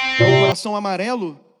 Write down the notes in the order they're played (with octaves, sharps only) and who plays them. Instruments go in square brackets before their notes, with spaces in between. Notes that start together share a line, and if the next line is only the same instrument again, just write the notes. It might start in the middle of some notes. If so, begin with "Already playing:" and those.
Already playing: [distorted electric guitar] C4
[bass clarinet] A#2
C3